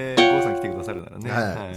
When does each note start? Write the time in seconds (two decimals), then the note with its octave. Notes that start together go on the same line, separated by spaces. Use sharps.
0.17 F4 C#5 F#5 G5